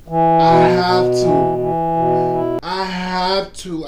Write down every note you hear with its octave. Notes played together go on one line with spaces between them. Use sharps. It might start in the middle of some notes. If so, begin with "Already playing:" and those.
E3
B2
B2
E3
E3
B2
E4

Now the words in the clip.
I have to. I have to.